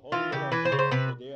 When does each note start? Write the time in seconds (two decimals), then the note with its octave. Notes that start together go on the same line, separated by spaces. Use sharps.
0.12 E3 F4
0.32 C#3 G4
0.52 E3 B4
0.65 C5
0.72 C#3
0.79 C5
0.91 C3 B4